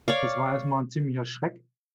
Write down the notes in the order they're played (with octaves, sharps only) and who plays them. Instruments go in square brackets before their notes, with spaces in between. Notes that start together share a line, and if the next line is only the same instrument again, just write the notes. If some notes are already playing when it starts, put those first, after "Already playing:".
[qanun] C#5 D5 F5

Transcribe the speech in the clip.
Das war erstmal ein ziemlicher Schreck.